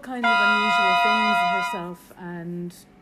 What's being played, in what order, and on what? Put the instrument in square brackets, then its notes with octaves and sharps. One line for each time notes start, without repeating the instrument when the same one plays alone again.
[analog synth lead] F5 [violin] B5 D#6